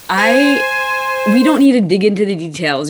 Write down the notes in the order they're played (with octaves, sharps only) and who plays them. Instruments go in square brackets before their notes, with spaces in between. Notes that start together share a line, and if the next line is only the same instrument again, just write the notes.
[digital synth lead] C5 [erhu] G#5